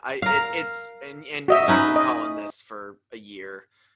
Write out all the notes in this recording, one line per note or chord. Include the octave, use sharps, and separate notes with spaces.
A#4 F5
F#4 D#5 E5
C#4 D#4 B4
D#5